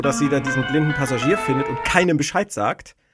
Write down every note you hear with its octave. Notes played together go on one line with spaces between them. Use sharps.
A#3
C#3
C5
F#5
B3
G#4
E5
A4
A#4
A#4